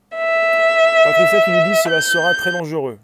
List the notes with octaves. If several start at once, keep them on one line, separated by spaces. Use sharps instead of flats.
E5
G6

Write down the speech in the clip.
Patricia, tu nous dis cela sera très dangereux.